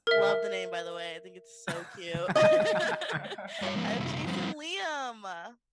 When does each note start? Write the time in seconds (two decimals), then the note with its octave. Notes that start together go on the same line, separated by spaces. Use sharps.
0.07 A#4 E5
2.35 D#5
3.62 G2 C#5
3.76 G#2 F3
3.98 C2 F#2
4.27 G2 F3